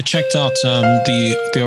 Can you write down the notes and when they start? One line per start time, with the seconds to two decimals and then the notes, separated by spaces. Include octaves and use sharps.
0.13 C5
0.83 F5
1.29 A#4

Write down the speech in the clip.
checked out um, the the